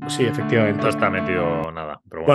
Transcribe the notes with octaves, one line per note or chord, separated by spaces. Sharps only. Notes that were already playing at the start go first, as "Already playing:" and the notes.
D3
D3
A3
D4
A3
A3
A3
D3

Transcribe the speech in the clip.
Sí, efectivamente. no está metido nada, pero bueno.